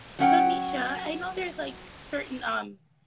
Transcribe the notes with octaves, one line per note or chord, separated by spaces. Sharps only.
F#3 C#4 F#5 G5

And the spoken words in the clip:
So Nisha, I know there's like certain um